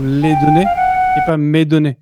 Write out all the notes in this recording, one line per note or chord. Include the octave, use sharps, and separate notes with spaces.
G#5
G5
F5
F#5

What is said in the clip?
les données et pas mes données.